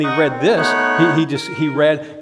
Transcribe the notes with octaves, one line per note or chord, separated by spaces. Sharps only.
D#4 D#5 F#5 C#6 D#6
C4
A3 B3 D#4 C#5 F#6
A#4